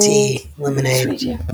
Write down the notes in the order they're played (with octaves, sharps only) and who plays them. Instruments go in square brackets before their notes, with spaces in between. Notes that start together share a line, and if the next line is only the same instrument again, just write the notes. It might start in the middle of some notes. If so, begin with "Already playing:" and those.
Already playing: [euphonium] G#3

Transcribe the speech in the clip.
Tea, lemonade, Sweet tea.